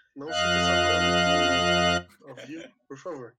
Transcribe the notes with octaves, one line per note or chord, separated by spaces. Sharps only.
F2 D#5 F5 F#6